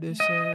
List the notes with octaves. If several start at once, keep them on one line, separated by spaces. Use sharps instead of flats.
D#5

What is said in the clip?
Dus